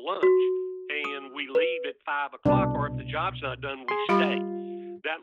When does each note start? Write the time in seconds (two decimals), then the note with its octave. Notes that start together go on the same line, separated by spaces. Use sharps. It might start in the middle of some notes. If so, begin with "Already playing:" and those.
0.23 F#4
1.04 D#6
1.55 B4
2.46 C2 B2 D4
3.88 G#4 C6
4.09 G3 F4 G4 B5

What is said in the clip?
lunch and we leave at 5 o'clock, or if the job's not done, we stay. That